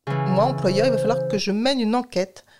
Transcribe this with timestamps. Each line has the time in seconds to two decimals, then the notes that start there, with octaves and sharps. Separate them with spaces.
0.07 C#3 E3
0.73 C5